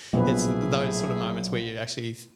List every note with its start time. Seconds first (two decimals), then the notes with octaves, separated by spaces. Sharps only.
0.13 A#1 B2 F#3 A3 E4 G#4 B4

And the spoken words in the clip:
it's those sort of moments where you actually